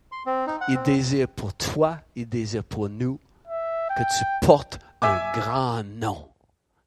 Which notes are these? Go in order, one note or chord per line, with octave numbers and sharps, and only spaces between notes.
C6
C4
D#4
F#5
C4
E5
G5
E5 G#5 D6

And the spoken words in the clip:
Il désire pour toi, il désire pour nous que tu portes un grand nom